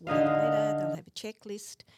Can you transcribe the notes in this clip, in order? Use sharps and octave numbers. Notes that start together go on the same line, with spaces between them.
D3 D#4 D#5 F5